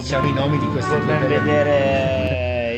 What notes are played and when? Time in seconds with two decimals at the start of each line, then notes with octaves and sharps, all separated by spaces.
0.12 G#2 E3 A3 D4 F4
0.48 F4
0.82 F#4